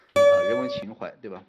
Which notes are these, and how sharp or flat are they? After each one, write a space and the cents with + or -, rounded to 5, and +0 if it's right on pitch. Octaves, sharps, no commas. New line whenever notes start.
D5 -45